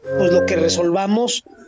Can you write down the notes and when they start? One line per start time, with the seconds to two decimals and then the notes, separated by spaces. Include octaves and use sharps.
0.05 F#2 C#3 C5
0.21 F#2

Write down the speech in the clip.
pues lo que resolvamos,